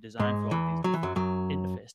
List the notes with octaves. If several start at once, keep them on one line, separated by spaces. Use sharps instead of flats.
G#2 G#3
E2 E3
F#3
E3
F#2 F#3
F#2 F#3